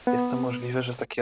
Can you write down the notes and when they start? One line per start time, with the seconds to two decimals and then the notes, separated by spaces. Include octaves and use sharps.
0.07 B3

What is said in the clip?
jest to możliwe, że taki